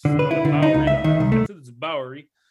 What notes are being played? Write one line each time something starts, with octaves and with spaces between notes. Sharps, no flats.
D3
B4
E4
D3
D#4
C#2
E5
D#3
C2
A3